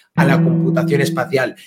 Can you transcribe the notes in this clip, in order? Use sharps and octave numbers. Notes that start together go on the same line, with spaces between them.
E3 F#3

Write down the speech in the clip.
a la computación espacial.